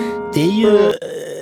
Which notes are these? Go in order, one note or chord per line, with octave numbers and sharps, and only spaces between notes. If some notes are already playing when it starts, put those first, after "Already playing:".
Already playing: G#3 A#3
G#3